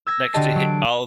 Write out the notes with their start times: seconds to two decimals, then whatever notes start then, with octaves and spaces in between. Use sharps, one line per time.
0.07 E6 G#6 A#6
0.34 D3 F#4 G4 D#5 A5 C7
0.55 F#3 D7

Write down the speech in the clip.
next to hit all?